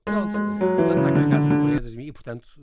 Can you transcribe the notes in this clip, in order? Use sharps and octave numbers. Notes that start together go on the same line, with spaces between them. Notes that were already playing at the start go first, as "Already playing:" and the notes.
G#3
G#3
F#3
E3
C#3
D3
D3
D3